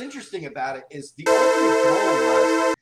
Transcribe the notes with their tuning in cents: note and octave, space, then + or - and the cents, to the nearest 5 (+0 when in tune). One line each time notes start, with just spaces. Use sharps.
E4 -20 A4 +25 C5 -20